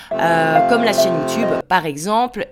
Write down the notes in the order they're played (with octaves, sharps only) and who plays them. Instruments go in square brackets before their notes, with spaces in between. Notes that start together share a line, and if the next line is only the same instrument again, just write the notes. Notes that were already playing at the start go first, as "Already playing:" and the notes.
[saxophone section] C3 F3 A3 [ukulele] E5
[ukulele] F5
E5
D#5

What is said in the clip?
euh, comme la chaîne YouTube par exemple.